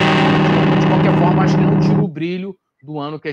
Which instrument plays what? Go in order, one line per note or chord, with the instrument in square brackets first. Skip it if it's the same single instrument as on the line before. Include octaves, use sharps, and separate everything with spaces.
[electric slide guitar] D#3 F#3 G3